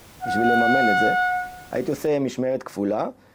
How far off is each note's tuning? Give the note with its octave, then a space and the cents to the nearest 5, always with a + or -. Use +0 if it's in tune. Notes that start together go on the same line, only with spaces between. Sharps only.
F#5 -25